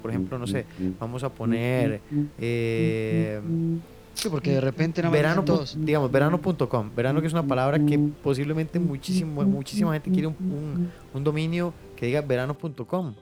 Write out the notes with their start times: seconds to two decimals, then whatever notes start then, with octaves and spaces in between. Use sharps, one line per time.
0.12 F#2
0.45 G2
0.79 F#2
1.45 A#2
1.78 C#3
2.11 D3
2.78 E3
3.11 E3
3.44 E3
4.44 F3
4.76 F3
5.10 D3
5.43 D3
5.76 D#3
6.10 D3
7.09 D3
7.41 C#3
7.75 D3
8.75 F3
9.08 F#3
9.41 G3
9.74 G#3
10.07 F#3
10.40 F#3
10.73 F3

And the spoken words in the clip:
Por ejemplo, no sé, vamos a poner eh, Sí, porque de repente no verano, todos. digamos, verano.com. Verano que es una palabra que posiblemente muchísimo, muchísima gente quiere un, un- un dominio que diga verano.com.